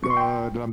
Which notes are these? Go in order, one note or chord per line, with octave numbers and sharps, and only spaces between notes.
C#6
C6
G5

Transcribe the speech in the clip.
uh, dalam